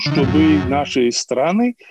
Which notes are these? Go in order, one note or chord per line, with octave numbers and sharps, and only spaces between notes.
D3
D#3
F3
A2
F#2